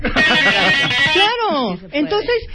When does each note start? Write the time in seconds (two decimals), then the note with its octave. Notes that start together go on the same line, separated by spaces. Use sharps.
0.18 D#4
0.26 E4
0.34 D#4
0.42 C#4
0.50 A3
0.59 C#4
0.66 D#4
0.75 C#4
0.91 B3
0.99 C#4
1.07 D#4
1.16 E4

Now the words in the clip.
Exacto. Claro, entonces